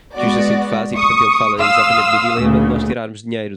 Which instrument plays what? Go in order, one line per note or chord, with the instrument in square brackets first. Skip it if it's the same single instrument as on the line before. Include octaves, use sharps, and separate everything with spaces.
[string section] G#3 B3 F#4 D5
C#6 D#6
F5 C6 D#6 E6
D2 A#2 C#3